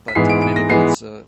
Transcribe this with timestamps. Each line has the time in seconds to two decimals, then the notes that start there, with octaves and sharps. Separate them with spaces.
0.08 B6
0.15 G#2 E3 G#3 B3 C7
0.29 D7
0.42 D7
0.56 A#6
0.69 E3 G#3 B3 C7